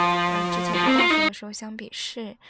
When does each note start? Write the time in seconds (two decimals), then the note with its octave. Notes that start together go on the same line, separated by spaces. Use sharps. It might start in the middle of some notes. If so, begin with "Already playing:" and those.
Already playing: F3
0.74 F3
0.86 C4
0.98 F4
1.10 D#4